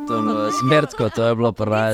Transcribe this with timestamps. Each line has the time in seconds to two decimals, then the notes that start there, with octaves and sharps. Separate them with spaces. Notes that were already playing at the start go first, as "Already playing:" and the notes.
Already playing: D4
0.08 D6